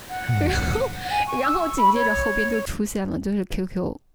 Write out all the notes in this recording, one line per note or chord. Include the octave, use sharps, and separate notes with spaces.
F#5
F#5
G#5
C#6
E6
C#6
B5
C#5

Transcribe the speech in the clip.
哎然后 然后紧接着后边就出现了就是 QQ